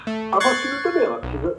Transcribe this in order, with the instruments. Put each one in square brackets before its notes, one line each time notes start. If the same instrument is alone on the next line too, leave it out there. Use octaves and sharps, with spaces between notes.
[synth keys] A3
C#6 F#6 G#6 A6 C7
B1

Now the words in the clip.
A vacina também, ela precisa